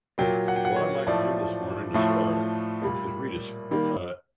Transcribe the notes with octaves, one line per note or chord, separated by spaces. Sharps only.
A#2 F#3 A#3 G5
F#5
G5
F#5
C#5
A2 F3 A3 D5
A2 F3 A3
A#2 G3 A#3
D#3 G3 A#3